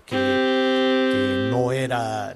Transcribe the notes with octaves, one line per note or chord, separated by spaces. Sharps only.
C4 G4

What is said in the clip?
que, que no era